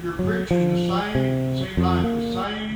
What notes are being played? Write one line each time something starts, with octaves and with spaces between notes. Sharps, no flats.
F#3
F3
C3
F2
A#3